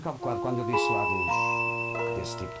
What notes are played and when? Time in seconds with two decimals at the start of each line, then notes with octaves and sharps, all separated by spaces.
0.22 F4
0.73 G#4 G#5 B5 E7
1.28 A#2 F5 A#5 C6
1.95 A#4 E5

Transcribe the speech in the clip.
que há bocado, quando eu disse lá dos. Desse tipo de